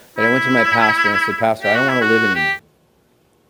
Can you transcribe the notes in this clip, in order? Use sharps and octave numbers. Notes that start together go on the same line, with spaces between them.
E4
G4
F#4
E4
F#4
G4